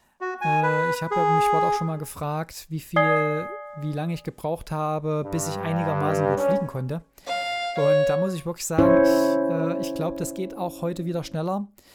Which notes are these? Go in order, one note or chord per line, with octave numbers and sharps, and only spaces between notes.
F#4
G#5
B4
G#4
D5 G#5 D#6 G#6 C7 G7
G2
C#4
F5
C#5
C#4 E4 C5 C#5